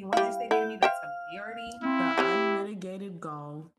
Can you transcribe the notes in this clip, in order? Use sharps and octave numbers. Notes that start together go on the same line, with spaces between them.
G3 E4 F5
E4 A4 F#5 G6
C5 E5 F5 G5 F6
C4 E4
C4 G4 B4 C#5